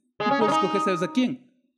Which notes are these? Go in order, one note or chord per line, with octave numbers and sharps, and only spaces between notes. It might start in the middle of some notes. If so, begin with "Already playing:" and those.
G#3
C#4
D#4
C#4
D#4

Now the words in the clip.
tú puedes escoger, ¿sabes a quién?